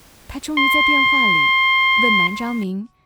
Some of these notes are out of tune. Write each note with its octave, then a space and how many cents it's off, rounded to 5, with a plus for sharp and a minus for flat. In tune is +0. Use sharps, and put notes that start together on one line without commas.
C6 +20